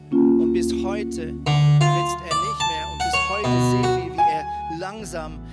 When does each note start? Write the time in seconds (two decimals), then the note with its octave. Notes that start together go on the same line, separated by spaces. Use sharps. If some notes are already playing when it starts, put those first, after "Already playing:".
0.11 A#3 C#4 F4
1.47 D3
1.81 F4
2.31 D5
2.60 A5
3.00 F#5
3.13 C#5
3.44 B2
3.83 F#4
4.18 G#5